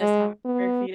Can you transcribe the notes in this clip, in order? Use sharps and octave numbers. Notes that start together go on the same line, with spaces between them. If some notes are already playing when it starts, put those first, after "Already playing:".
Already playing: G#3
B3